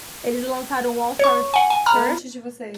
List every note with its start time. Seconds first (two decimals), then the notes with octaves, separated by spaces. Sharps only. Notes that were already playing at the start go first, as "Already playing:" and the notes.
1.19 C#5 C#6
1.54 F#5 G#5
1.70 G#5
1.86 A#5 B5 F6